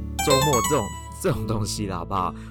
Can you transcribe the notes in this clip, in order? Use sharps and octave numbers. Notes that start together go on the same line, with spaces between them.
G5
C5
A5
C#6
B5